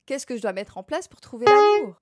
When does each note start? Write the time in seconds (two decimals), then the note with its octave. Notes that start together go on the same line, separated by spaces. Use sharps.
1.47 G#4